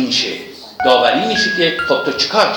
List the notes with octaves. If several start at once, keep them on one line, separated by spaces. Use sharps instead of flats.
F#5
G#6
F6